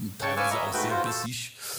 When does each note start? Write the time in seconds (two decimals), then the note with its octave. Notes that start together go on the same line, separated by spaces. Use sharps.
0.22 C#3 C#5 G5 A5 C#6
0.36 B4 F5 G#5 C#6 D6 E6
0.51 D#5 E5 A#5 B5
0.73 G#2 A3 F#4 B4 G5
0.90 F4 F#4 C5
1.06 A4 E6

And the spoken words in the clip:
teilweise auch sehr bissig.